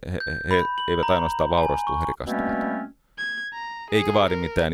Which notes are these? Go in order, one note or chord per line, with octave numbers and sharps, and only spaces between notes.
G6
B5
F#7
A#5
G#5
C#6
B2 G3 A3 A#3 C4 C#4
G#6
A#5
G#4
A#4